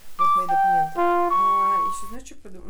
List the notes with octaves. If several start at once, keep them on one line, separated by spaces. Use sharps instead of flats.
D6
G5
F4
C#6